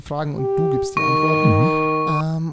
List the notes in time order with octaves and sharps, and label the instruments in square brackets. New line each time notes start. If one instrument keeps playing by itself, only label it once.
[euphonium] G4
[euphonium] D#3 [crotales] C#6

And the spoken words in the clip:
Fragen und du gibst die Antworten. Mhm. Ähm,